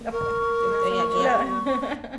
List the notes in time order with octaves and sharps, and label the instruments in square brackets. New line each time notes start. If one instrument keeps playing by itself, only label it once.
[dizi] A#4 [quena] C#6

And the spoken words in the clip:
Lo pone. Yo estoy aquí. Lo-